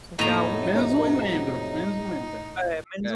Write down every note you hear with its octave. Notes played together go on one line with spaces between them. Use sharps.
F2 A2 C3 F#3 A#3 B3 D#4 A#5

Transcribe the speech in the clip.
É a única Menos um coisa. que- membro, menos um membro. É, menos É.